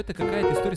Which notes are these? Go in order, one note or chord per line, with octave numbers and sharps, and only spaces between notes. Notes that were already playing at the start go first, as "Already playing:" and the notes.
C2 F4 A4
F#4 A#4
C#5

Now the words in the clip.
это какая-то история